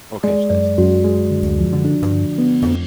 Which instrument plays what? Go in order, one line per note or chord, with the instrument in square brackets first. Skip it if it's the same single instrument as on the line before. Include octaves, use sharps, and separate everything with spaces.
[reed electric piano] G#3 [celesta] D5
[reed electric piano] F#2 [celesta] D5
[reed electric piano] F#2 [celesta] F#4
[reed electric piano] G#3
D3
F3
D4
D3
B3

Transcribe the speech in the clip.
Okay. Schlecht.